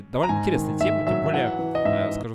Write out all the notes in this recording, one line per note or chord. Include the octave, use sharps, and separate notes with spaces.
A#5
G#2 G#5
D#3
G#2 E5
F#3 E5
E5
E3 F#5
E3
D#5
G#2 E5